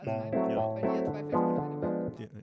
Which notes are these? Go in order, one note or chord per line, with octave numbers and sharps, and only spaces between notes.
A2
F#3 A3 C4 E4
A2
F#3 A3 C4 E4
D3
F3 G#3 B3 D4
D3
F3 G#3 B3 D4